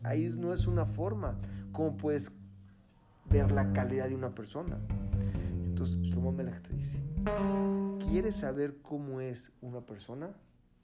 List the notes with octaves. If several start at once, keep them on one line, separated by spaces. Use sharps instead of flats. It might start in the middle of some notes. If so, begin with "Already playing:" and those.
Already playing: A#2
G#2
G2
G2
G#2
G2
G2
F2
C#3
D#3
G3
G#3
G3
G#3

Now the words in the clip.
Ahí no es una forma. ¿Cómo puedes ver la calidad de una persona. Entonces, Shlomo Melech te dice, ¿quieres saber cómo es una persona?